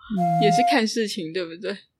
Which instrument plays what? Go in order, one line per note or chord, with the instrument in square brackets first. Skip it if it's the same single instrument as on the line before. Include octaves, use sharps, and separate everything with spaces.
[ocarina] F5